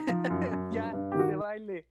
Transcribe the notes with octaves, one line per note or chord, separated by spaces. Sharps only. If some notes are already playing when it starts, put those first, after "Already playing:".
Already playing: D#4
F3
F#2
F#2
G2
G2
D#3 G4
F#4